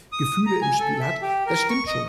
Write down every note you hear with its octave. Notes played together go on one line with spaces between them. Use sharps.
D#6
A#5
G#5
A4
E5
G4
A#4
C#6
D#5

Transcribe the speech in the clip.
Gefühle im Spiel hat. Das stimmt schon.